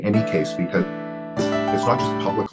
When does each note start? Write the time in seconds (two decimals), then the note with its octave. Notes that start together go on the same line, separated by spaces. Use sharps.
0.13 E3 A3 D4 E5
0.75 E3 A3 D4
1.37 A2 G3 D4 D5
1.52 E5
1.68 G5
1.83 B5
1.98 A2 G3 D4 B5
2.29 A5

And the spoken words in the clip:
any case because it's not just public